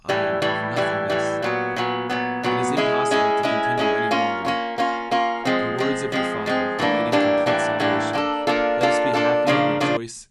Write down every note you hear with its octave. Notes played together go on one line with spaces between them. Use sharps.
A2 E3 G3
A2 E3 G3
A2 E3 G3
A2 E3 G3
A#2 F#3 B3
A#2 F#3 B3
A#2 F#3 B3
A#2 F#3 B3
G#3 C#4 E4 G#4
G#3 C#4 E4 G#4
G#3 C#4 E4 G#4
G#3 C#4 E4 G#4
A#3 C#4 F4
A#3 C#4 F4
A#3 C#4 F4
A#3 C#4 F4
F3 G#3 C4
F3 G#3 C4
F3 G#3 C4
F3 G#3 C4
A2 E3 G3 A#3 D4
A2 E3 G3 A#3 D4
A2 E3 G3 A#3 D4
A2 E3 G3 A#3 D4
A#3 D4 F4 A4
A#3 D4 F4 A4
A#3 D4 F4 A4
A#3 D4 F4 A4
C#3 F3 A#3 D4 F4
C#3 F3 A#3 D4 F4